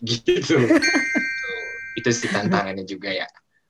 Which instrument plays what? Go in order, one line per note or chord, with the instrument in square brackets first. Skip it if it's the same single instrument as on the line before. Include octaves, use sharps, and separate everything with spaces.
[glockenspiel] G6 A#6 C7 D7